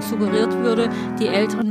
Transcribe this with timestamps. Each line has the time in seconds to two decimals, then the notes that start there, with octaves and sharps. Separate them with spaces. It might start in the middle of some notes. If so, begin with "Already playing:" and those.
Already playing: G#2 G#3 D4
0.27 F#3 C#4 F#4 C#5
0.76 E2 B2 G#3 B3
1.27 G#3 D4 F#4 A4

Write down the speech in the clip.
suggeriert würde, die Älteren